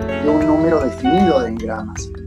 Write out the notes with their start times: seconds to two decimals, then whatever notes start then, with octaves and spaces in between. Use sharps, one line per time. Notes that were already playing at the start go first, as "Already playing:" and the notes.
Already playing: C#3 F#3 A3
0.09 C#4 C#5
0.28 E4 E5
1.05 F#4 F#5